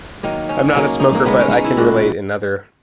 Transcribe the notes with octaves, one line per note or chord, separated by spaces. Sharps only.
D#3 F#3 A#3 D#4
C#4
D#4
C#3 F#3 A#3 C#4
D#4
A#3
C#3 G#3 B3
C#4
D#4
E4
A#2 G#3 F#4